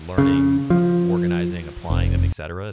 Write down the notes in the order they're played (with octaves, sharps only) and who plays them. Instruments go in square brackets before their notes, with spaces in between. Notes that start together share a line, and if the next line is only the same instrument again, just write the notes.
[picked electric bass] C#3
F3
F1